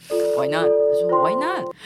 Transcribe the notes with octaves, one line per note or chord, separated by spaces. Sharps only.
F4 A4 D5
F4 A4 D5
F4 C5 G5 C6